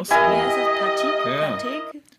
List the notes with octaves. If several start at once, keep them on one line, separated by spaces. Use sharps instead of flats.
E3 E4 G4 A#4 D#5 G#5